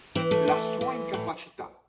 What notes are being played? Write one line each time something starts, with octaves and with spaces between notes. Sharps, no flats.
E3 C4
A3
E3
E3
A2